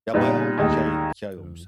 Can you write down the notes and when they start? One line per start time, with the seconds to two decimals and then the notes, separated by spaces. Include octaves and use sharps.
0.14 A#2 G3 B3 D#4
0.58 D#2 D#3 G#3 D#4